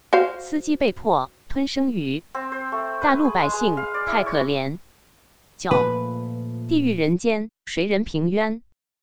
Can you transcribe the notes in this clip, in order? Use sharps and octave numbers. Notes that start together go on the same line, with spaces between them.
F#4 C5 F5
C4
C5
A3
B4
G#4
G#3
G#3
F5
D5
E4
C#5
A#2 F3 A3 B4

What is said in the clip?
司机被迫吞生鱼，大陆百姓太可怜。九，地狱人间谁人平冤？